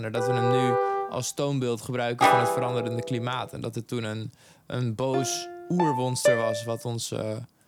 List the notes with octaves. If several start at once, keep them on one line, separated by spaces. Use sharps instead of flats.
G4 B4
E3 G3 G4 G#4
F4
A5
D5